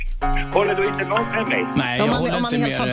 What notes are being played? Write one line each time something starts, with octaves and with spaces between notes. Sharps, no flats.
C#3 F#5
F#3
F#5
C#3
A#2 C6
C4